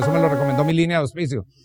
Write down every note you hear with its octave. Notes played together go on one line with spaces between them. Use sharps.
C#4